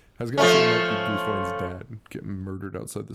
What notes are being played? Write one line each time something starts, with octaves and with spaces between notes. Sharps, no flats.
F3 A3 C#4